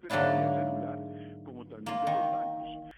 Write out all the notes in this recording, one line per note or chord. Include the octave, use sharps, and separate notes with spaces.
G#2 D3 F#3 A#3 D4 E4
A#3 F4
D#3